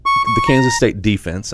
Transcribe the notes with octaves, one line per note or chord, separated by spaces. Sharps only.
C#6
C#6
A#5